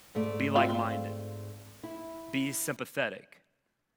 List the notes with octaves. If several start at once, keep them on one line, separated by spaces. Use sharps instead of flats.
G#2 A3 D5
C4 F4
E4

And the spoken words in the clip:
be like minded, be sympathetic.